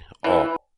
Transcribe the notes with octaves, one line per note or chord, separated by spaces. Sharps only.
E3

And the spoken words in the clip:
ออก